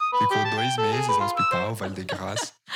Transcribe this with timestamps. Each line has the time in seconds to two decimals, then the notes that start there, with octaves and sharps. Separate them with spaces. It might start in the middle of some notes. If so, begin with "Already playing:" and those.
0.01 D#6
0.13 B4
0.31 G4
0.45 A5
0.58 G5
0.78 A4
0.92 G#4
1.09 B4
1.20 F4
1.37 E6
1.51 C5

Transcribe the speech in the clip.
Ficou dois meses no hospital, Vale de Graça.